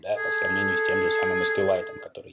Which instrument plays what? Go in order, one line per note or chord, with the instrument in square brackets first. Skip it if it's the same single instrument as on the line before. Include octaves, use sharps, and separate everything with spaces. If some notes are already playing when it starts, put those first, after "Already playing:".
[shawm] G#4 [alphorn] A4